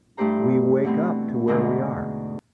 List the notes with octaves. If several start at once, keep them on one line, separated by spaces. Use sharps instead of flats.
G2 A3 E4 G4 C5 A#5
B2 E3 A3 B3 C4
E2 G#2 B2 D3 A3 D#4